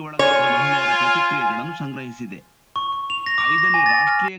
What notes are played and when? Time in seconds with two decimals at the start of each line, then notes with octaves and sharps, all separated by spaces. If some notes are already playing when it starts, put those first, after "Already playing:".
0.19 F4 C#5 G#5
2.76 C#6
2.92 C#6
3.10 F7
3.26 A#6
3.38 D6
3.58 A#6
3.74 G#5
3.86 A6
4.07 F6